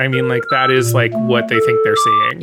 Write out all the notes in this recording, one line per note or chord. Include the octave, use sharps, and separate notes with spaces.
A#4
E6
A#2
A3
A4
D6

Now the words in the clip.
I mean like that is like what they think they're seeing.